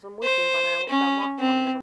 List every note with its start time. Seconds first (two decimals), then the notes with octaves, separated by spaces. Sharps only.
0.23 C5
0.89 C#4
1.39 C4